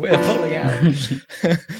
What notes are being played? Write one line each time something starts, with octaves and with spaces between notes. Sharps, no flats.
F3 B3 D4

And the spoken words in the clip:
We're pulling out.